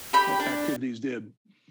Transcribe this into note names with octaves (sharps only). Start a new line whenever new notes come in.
G4 B5
D4